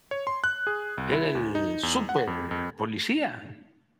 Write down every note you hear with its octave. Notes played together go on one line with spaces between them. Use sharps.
C#5
C6
F#6
G#4
C2
E4
D2
D#4
E2
F#5
F2
F2